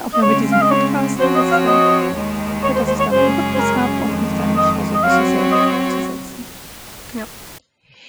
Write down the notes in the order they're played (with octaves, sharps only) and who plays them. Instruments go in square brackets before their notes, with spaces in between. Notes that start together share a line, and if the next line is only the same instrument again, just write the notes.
[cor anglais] D#5
[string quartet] C#3 G#3 C4 [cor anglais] C#5
[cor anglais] F5
D#5
C#5
[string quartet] F3 C4 F#4 C#5 [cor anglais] C5
[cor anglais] D#5
F5
D#5
[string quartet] D#2 D#3 G#3
[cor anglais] C#5
C5
C5
C#5
[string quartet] F#2 C#3 G#3 C#4 G#4 [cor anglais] C5
[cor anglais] C5
A#4
[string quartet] F2 D#3 G#3
[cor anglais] D#5
D#5
[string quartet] F#3 C4 F#4 C#5 [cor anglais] F5
[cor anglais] D#5